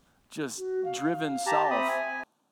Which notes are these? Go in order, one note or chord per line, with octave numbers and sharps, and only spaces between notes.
F#4
F5
G4 A5 A#5
C4 E5 B5 D#6
G#5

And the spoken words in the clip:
just driven self,